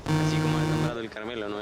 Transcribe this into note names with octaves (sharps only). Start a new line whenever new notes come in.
G1 D#3